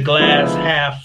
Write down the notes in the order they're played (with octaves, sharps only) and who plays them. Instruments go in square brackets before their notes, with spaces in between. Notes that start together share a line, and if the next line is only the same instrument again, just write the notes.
[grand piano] D3 F3 G#3 B3 E4